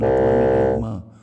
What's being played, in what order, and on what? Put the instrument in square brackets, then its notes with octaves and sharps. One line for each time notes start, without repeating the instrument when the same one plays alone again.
[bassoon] C2